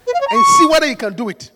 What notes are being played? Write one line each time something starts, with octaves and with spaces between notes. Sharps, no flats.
B4
F5
C#5
A#5
C#6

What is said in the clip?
and see whether you can do it.